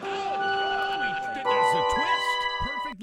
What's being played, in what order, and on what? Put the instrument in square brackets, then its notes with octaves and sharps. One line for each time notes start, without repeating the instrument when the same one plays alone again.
[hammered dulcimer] G4
[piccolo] F#6
[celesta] B4 A5 C6 [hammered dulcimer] D5 D#5 [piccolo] B5
[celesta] G#6